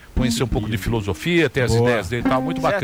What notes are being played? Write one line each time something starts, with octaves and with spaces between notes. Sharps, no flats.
A#3
D#4
D#4
A#3
C4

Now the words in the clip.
conhecer um pouco de filosofia, ter as Boa. ideias dele e tal. Muito bacana.